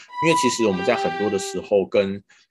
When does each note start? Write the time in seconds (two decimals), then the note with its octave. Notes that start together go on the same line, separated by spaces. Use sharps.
0.13 B5
0.69 G4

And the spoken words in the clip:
因为其实我们在很多的时候跟